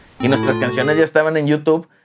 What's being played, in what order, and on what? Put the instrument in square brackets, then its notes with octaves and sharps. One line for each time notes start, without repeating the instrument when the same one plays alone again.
[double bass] A2 [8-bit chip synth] C4
[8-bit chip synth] E4
F#4
F4
F#4
G#4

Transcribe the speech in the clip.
Y nuestras canciones ya estaban en YouTube,